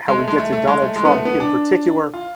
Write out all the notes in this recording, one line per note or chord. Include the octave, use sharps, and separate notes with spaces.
G#3
A3
G#3
A3
A3
G#3
A3
G#3
B3
A3
B3
D4
F4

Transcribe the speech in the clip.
how we get to Donald Trump in particular,